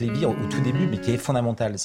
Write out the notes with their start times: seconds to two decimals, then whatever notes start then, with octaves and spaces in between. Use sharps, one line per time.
0.08 G#3
0.30 D3
0.53 C#3
0.75 F#3
0.97 C#4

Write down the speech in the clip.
Lévy au, tout début, mais qui est fondamental.